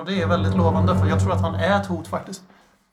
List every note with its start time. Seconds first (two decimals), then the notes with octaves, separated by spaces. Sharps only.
0.16 F#1 G2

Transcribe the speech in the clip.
Och det är väldigt lovande för jag tror att han är ett hot faktiskt.